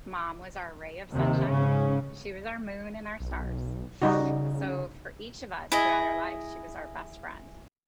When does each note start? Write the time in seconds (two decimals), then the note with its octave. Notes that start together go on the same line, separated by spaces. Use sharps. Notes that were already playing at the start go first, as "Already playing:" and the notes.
1.13 D#2 C3 D#3
1.48 G#2 C#3 C#4
3.20 B1
4.02 C#3 G3 D#4 F#4
5.72 E4 G#4 D#5 G#5